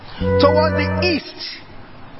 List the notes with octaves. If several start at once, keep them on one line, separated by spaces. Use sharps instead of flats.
F#2 B4
D5
D5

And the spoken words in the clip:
towards the east.